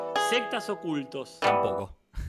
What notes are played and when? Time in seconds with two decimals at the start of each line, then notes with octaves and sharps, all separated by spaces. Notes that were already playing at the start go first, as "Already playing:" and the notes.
Already playing: E3 G3 B3
0.16 G#4
1.42 E3 G3 B3